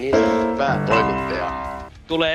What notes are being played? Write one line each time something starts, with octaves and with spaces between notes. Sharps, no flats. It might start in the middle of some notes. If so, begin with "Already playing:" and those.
A3 A#3 E4 C5 C#5
G1
C2 B5 C6 E7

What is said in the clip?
niin sanottu päätoimittaja Tulee